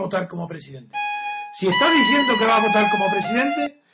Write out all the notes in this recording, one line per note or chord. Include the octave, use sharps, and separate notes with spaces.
G#5
B5
G#5
F5